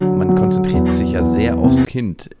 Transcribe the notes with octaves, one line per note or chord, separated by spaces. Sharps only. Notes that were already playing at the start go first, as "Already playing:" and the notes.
Already playing: D3 F#3
F#3
E2
E2
C3